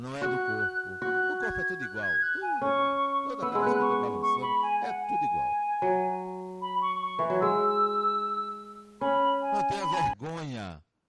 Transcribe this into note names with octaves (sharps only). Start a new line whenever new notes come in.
F#4 F#6
F#4 F#6
G#6
F#6
G#6
F#6
G#5
C#4 C#6
B3 E6
G#3 E6
B3 F#6
C#6
C#6
B5
G#5
F#5
G#5
F#3
B5
C#6
C#6
E3
F#3
G#3 E6
C#4 B5
G#5
B5
G#5